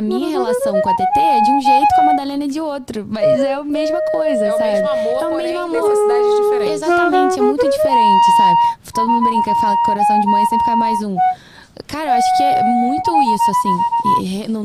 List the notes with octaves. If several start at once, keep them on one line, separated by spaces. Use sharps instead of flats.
F#4
F4
F#4
B4
C#5
D#5
A#5
F#5
G#5
G#5
G#5
F#5
D#5
C#5
D#5
A#4
G#4
F4
F#4
G#4
B4
C#5
D#5
A#5
B5
A#5
B5
A#5
A#5
G#5
A#5
A#5
F#5
F#5
A#5
G#5
A#5
A#5
B5
B5
A#5
A#5
B5